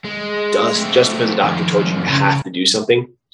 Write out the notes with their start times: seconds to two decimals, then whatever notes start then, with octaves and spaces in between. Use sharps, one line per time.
0.04 G#3
0.76 A3 C4
1.43 F2 D#3
2.09 C#3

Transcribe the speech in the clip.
just, just because a doctor told you you have to do something